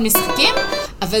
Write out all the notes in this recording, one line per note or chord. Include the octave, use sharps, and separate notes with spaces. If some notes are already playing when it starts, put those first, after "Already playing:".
F#4
B4
A4
G4
D5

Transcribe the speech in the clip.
משחקים, אבל